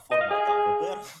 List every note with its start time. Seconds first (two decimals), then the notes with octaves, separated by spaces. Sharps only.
0.11 D#5
0.21 F5
0.30 G#4